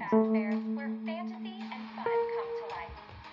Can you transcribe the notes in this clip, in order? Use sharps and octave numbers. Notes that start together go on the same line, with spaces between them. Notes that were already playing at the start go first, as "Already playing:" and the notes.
A3
A#4